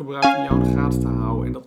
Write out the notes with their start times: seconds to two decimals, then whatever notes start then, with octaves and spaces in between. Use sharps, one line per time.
0.22 C#4 F5 G#5
0.51 B1